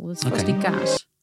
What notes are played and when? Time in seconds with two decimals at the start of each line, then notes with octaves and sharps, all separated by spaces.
0.12 D#4 G4
0.51 D#3 G3 C#4 C5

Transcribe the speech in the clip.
Dat is vast die kaas.